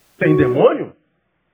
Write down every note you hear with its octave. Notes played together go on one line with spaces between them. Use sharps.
F#4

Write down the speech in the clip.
tem demônio?